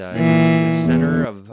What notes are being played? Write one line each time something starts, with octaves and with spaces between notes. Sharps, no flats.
A#2 E3
E2